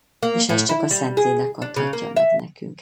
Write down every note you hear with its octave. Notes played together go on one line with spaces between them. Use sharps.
A#3
A2
E4
G3
G#4
D4
C#3
A#3
E5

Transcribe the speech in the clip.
És ez csak a Szentlélek adhatja meg nekünk,